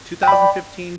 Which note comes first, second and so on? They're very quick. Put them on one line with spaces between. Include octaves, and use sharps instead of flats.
G5 B5 D5